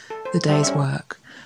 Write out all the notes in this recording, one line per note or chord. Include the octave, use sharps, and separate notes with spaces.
A4
C5
G3 D4 G4 A4 C5 E5
C#4 E5